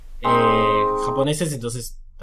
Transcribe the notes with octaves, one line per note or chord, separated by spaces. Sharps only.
G#3 C4 D#4